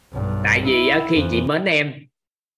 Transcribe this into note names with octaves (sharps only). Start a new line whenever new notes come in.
B1 G2
E4
F2 E3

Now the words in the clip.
Tại vì khi chị mến em